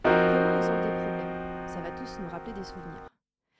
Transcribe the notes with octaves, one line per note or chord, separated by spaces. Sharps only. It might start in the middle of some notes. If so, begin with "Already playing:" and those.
F3 C4 D#4 F#4 A#4